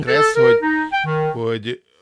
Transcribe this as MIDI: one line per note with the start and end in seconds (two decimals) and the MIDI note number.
0.08 0.30 69
0.36 0.56 70
0.62 0.83 63
0.93 1.03 79
1.05 1.31 51